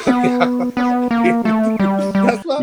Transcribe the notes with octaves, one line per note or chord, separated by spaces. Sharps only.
B3
B3
A#3
A3
G3
G3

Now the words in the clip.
ja. Das war.